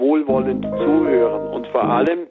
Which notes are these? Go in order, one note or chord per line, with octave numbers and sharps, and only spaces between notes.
G#1 G#2 D#3 G#3 C4
D#5
C5
F4 A#4
A#4 D#5
D#3 G#3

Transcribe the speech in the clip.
wohlwollend zuhören. Und vor allem,